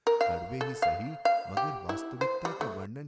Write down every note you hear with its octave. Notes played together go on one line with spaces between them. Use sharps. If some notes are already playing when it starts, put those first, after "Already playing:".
A#4
F5
A4
F5
F5
G4
E4
C5
G3
A3